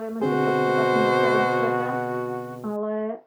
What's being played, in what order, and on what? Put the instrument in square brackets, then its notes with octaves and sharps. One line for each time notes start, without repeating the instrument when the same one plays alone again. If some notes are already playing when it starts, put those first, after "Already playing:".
[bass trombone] B2 [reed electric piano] D3 C4 G#4 [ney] F#4 [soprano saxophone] C5